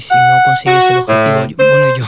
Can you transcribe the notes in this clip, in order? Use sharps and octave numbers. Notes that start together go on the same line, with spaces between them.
F#5
F#4
A2
C5